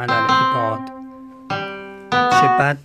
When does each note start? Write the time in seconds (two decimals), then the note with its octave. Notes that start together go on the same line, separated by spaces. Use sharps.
0.08 C4
0.29 C4
1.50 G3
2.12 B3
2.31 F#4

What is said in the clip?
علی العباد. چه بد